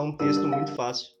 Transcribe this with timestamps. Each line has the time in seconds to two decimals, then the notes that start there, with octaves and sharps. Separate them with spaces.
0.20 D3 G3 D4 A#4
0.37 A#4
0.52 F5